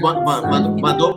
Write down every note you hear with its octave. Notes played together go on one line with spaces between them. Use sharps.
F4 F5
G#2 E3 A3 D4 F#4 F#5
G4 G5